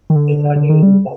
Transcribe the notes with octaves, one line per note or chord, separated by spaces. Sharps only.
D#3
D3
D3
D#3
G3